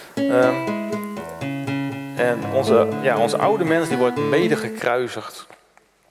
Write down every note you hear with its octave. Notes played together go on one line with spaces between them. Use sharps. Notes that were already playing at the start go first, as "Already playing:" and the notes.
C#4
E4
G#3
G#3
E2
C#3
C#3
C#3
E3
G#2
A3
D3
G#3
C#3
E3
B3
D3
A3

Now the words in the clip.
Um, en onze, ja, onze oude mens die wordt mede gekruisigd.